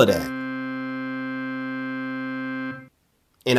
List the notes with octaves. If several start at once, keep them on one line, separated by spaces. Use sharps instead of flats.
C3 C4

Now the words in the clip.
of that. And